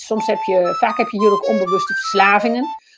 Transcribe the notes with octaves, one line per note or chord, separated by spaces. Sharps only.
A5
A5
E6
D#6
C6
C#5
D6
G6
E6
D#5
A5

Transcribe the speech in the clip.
Soms heb je, vaak heb je hier ook onbewuste verslavingen.